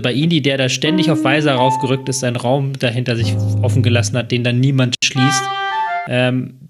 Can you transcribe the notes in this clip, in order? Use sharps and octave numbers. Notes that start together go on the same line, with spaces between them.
D#4
A5
G#2 F#3 G#3 C4
G4
G4
A5
F5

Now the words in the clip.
Baini, der da ständig auf Weiser raufgerückt ist, seinen Raum dahinter sich offen gelassen hat, den dann niemand schließt ähm,